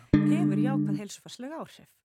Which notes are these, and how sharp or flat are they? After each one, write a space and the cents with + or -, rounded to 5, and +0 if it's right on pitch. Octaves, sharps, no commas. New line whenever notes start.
D3 +0 G#3 -40 D4 +35